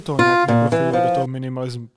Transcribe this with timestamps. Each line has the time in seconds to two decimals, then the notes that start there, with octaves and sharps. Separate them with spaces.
0.19 F4
0.48 A#2
0.72 E3
0.93 F3